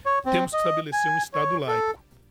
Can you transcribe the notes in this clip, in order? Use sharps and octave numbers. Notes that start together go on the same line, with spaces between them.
C#5
C4
D#5
G#5
C#5
A4